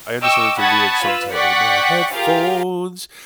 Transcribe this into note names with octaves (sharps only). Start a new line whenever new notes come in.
D#5 G5 C#6 D6 E6
F#5 A5 B5 C#6 D#6 G#6
F4 B4 E6
D5 F#5 G5 C#6 B6 C#7
F4 G4 G#4 A#4 F5